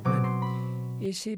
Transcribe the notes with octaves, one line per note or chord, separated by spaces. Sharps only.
B2 F#3 C4 D6
C6
B5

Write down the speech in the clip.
humana. Ese